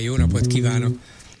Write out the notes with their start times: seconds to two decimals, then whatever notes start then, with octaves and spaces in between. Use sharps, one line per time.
0.18 E2
0.30 G2
0.41 B2